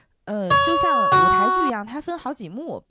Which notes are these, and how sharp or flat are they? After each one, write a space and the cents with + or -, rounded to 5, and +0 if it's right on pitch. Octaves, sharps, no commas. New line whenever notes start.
C#5 +20
F#4 +5